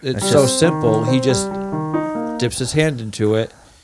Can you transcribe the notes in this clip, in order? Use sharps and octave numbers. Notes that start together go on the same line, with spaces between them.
G3
C4
D#3
D#3
C4
G3
G3
D#3
D#4
A#3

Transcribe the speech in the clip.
It's, It's so just- simple. He just dips his hand into it